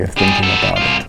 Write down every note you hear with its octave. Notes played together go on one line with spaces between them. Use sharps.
G3 G#4
B3 A4
C2 F4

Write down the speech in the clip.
of thinking about it.